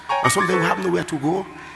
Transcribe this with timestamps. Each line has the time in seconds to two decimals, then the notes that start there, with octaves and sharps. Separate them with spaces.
0.09 C#5 G5 G#5 A#5 C#6
0.24 D6 A#6 C#7
0.38 C6 D6 G#6 A6
0.52 A4 B4 C5 C#6
0.71 A5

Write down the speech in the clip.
and some of them will have nowhere to go.